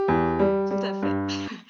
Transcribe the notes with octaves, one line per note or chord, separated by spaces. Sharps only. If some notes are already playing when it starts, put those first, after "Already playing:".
Already playing: G4
E2
G3
G3
G2